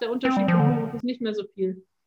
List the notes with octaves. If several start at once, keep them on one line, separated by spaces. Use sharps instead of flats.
C4
G3
F3
D3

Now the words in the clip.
der Unterschied von Homeoffice nicht mehr so viel.